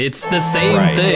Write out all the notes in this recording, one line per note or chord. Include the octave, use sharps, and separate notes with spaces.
G#2 E3 A4 C#5
B4 D5